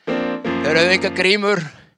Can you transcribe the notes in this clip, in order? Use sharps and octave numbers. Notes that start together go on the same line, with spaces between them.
F3 A#3 C4 D4
F#2 F3 A#3